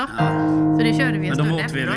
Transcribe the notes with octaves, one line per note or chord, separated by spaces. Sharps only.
D#1 G#1 D#3 F5 G6